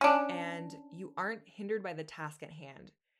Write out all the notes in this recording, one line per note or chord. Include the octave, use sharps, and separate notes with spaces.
C#4 D4